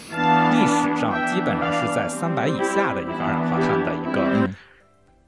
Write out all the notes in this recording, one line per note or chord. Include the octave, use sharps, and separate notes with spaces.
E3 B3 D4 F5 A5
E3 B3 D4 E5 G5
D5 F5
G3 C4
E4 G4
E3 B3 D4 E4
E4 G4
G3 C4 E4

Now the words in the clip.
历史上基本上是在三百以下的一个二氧化碳的一个